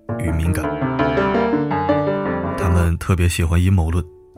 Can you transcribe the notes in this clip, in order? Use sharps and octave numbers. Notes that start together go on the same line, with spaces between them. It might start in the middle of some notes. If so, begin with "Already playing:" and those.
A#2
C2
D#3
D2
C3
D2
G3
A#3
D3
F#2
D3 D5
G3
F2
F#1
G3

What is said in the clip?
与敏感。他们特别喜欢阴谋论，